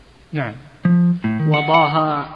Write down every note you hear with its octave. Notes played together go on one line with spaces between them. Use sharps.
F3
A2
D#3
F#5
F#5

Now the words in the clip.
نعم. وضاها